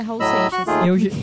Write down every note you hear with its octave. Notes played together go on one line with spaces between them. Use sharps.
A2 F#3 D#5 B5 E6
F#4 C#6 F#6
D#2 D#3 A3 F4 G#4